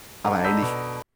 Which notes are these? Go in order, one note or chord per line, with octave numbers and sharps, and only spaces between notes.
D3 A#5
D#5 B5 E6 G6 B6
B2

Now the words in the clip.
aber eigentlich,